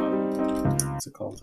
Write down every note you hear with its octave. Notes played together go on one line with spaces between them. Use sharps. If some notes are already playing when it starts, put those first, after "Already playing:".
Already playing: G3 C4 D#4
G3
C4 D#4
C#2